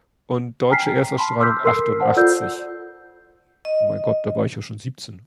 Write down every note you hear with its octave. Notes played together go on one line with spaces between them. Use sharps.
G5 G#5 A#5 F6 B6 C7
A5 B5 C6
C6 D6 E6 F6 G6 B6
A4 A#4 C6 E6 C7
C5 F#5 A5
F4 A4 D5 E6 G6
D#5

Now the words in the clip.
und deutsche Erstausstrahlung 88. Oh mein Gott, da war ich ja schon 17.